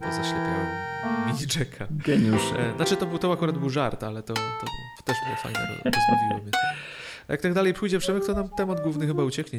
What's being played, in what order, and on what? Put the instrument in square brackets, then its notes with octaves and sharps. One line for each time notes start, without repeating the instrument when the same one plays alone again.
[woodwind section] E3 E4 [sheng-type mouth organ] A#4 G5
[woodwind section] A3 A#3
[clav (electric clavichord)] E3 C4 A#4 [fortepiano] G4
[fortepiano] F4 G4
[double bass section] E3
[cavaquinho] A4
A#5
A5
F5
G#5
F#5
[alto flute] C#5
G4
E5
G#5
D5
D4
F4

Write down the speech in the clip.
bo zaślepiały mini jacka. Geniusze. E, znaczy to, był, to akurat był żart, ale to, to też było fajne, rozbawiło mnie to. Jak tak dalej pójdzie Przemek, to nam temat główny chyba ucieknie